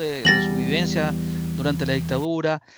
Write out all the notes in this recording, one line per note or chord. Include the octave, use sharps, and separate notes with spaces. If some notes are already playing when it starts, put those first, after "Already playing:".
E2 G3 A6 A#6 F#7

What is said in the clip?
de, de su vivencia durante la dictadura,